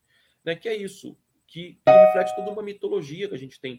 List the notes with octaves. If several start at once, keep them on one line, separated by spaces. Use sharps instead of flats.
D#5 F#5